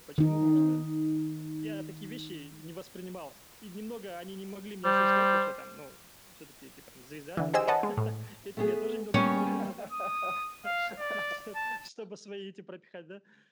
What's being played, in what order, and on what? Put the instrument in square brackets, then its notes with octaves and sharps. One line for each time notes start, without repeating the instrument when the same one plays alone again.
[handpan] D#3 D#4
[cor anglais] G3 [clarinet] C5
[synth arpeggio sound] D3 E3
G4 G#4 C5 D#5 G#5 E6
B4 C#5 D#5 F#5 A5
G#3
A2
[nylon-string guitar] A3 B3 G#4
[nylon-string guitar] G3 A#3 B3 [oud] C#4
[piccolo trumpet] D#6
F5
D5
A5